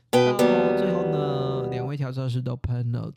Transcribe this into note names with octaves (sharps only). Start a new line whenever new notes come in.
B2 B4 G5
D#2 F#3 G3 B3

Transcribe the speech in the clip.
到最后呢，两位调教师都喷了。